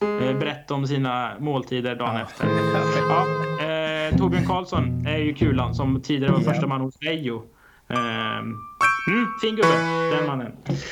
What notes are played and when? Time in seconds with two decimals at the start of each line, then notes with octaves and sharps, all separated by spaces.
0.01 G#3
2.43 A2 D#3 E3 G#4 C5
4.11 D#2 B2 F3 C4
4.74 F2 B2
5.41 A#1 E2 A#2
6.28 D#3 E3 F#3
7.96 D6
8.81 C#6 E6 G6 D7
9.62 E3 B4 C#6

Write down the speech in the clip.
eh, berätta om sina måltider dagen ja. efter. Ja, eh, Torbjörn Karlsson är ju kulan som tidigare var ja. första man hos Vejo. Eh, mm, fin gubbe, den mannen.